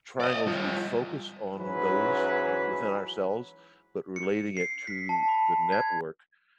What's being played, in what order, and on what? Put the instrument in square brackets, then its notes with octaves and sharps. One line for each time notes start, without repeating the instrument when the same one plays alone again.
[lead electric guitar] D5 D#5
G3 F4
[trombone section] G#2 E3 F#3 C#4 B4
[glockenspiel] C#7
C7
B6
A5
B5
G#6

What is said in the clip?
triangles we focus on those within ourselves, but relating it to the network